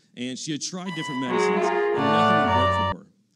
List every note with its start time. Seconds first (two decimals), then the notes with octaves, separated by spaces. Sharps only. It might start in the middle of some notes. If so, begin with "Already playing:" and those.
0.87 B5
1.25 F#3 G#3
1.56 F4 G#4 A#4
1.94 A2 A3 D5 F#5 F6
2.45 F#2 D5 A#5